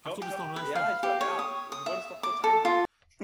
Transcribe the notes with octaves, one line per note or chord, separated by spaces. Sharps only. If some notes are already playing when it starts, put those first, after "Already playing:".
G4
B4
F5
G4
C#5
D#6
D#6
E5
D6
A4
F4